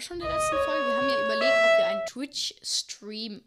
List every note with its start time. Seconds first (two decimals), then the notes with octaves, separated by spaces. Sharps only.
0.22 D#5
0.52 C#5
1.41 E5